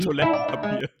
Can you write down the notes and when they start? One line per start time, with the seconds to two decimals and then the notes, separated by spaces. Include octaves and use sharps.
0.22 E4
0.33 D4
0.48 D2
0.63 G#3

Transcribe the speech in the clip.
Und Toilettenpapier.